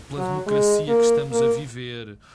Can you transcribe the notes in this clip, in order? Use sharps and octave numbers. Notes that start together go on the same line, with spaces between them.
F#3
G#3
A#3
A#3